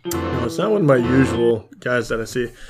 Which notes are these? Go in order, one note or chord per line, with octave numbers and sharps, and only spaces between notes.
F3
F2 D3 E3 F#3 A3 C4
F3
F2 D3 E3 F#3 A3 C4
F3